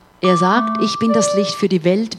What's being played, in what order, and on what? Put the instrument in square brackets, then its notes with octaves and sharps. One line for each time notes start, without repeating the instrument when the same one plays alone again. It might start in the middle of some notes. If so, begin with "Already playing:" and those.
[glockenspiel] D6
[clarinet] A3
D5